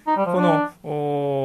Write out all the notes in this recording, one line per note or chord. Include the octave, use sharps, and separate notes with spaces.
D#4
G3
F3
D4